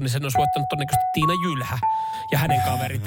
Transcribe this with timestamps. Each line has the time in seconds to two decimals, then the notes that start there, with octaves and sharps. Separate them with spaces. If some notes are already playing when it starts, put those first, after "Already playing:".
0.35 F#5
0.93 F#5
1.22 C#6
1.83 A5
2.49 F#5